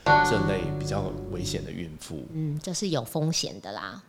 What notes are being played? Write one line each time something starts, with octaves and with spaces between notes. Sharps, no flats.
G1 D3 F#3 D4 F#4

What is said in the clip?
这类比较危险的孕妇。嗯，这是有风险的啦。